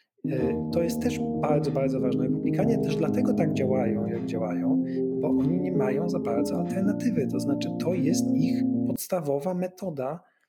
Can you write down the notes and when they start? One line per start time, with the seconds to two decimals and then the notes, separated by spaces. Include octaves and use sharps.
0.24 D#3
0.40 D#2
0.55 D#2
0.71 D#2
0.88 A#3
1.03 D#2
1.19 A#3
1.34 D#2
1.50 D#3
1.66 D#3
1.81 C3
1.98 G#3
2.13 D#3
2.29 D#3
2.44 D#3
2.60 C2
2.76 G#3
2.92 G#3
3.08 G#2
3.23 G#2
3.38 D#3
3.54 G#2
3.70 G#2
3.85 G#3
4.01 F3
4.17 C3
4.33 F3
4.48 C4
4.64 C4
4.80 C3
4.96 G4
5.12 G4
5.27 F2
5.43 D3
5.59 D4
5.74 G#3
5.90 D4
6.05 F2
6.22 G#3
6.37 D4
6.53 F3
6.69 A#2
6.85 D4
7.00 F3
7.16 A#2
7.32 D4
7.48 D4
7.63 F3
7.79 A#2
7.95 C4
8.10 A#2
8.27 C4
8.42 A#2
8.58 C4
8.74 A#2